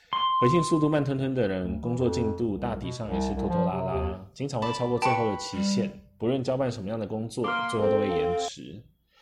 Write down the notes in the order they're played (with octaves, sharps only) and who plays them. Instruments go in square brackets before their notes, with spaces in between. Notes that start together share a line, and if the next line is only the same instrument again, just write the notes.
[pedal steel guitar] C6
[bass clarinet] D2
E3
F2
C2
B2
C2
C2
F3
C3
D#2
[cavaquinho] D5 A5 B5
[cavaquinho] B4 C#6 [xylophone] G5 A5
[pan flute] G3
[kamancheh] A#3 C6 [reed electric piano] D6 F6
[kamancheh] C4 [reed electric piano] A4 A#4 [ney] C5
[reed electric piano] A4 [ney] F5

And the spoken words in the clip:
回信速度慢吞吞的人，工作进度大抵上也是拖拖拉拉，经常会超过最后的期限。不论交办什么样的工作，最后都会延迟。